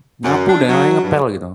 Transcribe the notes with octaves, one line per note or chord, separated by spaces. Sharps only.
F#2
D4
F#3
G2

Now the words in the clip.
nyapu dan lain ngepel gitu.